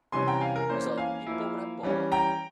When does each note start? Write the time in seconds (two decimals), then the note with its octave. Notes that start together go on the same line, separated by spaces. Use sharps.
0.12 C3 E3 G3 C#4 G#5 C6
0.27 G5 A#5
0.41 F5 G#5
0.56 A#4
0.69 E3 A#3 C#4 C5
0.97 F5 G#5
1.26 F3 A#3 E4
1.83 E3 G3 C#4
2.12 G5 A#5